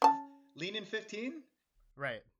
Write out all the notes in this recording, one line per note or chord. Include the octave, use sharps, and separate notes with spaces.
C#4 A5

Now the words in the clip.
Lean in 15. right.